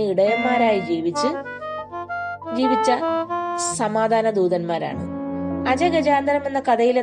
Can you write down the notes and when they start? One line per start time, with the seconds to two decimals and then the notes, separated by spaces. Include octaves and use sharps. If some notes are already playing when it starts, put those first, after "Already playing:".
0.25 A#3 F5
1.14 D4
1.32 C#4
1.45 B4
1.60 D#5
1.91 F4
2.09 F5
2.45 E4
2.62 A4
3.00 E4
3.29 F4
4.92 F2 C#4